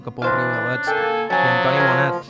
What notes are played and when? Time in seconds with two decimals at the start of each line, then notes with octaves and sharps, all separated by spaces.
0.22 E3 F#3 D4 C5 F5
0.87 A#3 A4 G5 G#5
1.30 F3 F#3 C#4 G#5 A5
1.76 B2 A#4 G#5